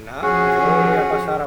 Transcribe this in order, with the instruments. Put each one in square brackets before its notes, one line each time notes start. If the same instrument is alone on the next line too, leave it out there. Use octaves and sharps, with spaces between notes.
[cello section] F3 G#4 [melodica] C#4 F#4 F#5